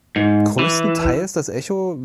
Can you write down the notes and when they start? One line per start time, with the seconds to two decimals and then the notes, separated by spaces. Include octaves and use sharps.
0.16 G#2
0.59 E3